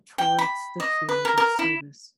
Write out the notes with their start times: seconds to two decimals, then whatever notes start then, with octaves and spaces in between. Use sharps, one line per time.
0.18 G5
0.38 B5
0.80 D#5
1.09 B4
1.25 A#4
1.38 A#4
1.59 E4